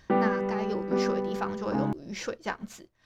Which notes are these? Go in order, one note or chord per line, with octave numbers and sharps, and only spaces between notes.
G3 B3 G4
G3 B3 G4
C#3 G#3 D#4 G4